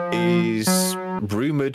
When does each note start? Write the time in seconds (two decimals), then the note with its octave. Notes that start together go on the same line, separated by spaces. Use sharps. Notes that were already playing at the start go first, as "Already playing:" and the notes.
Already playing: F3
0.67 F#3